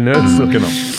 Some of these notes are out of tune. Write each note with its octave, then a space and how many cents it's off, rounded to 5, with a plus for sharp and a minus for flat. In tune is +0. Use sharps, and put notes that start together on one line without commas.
C4 -40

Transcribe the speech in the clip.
Ne? Mhm, so. Genau.